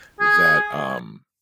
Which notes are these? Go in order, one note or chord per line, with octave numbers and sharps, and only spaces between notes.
G#4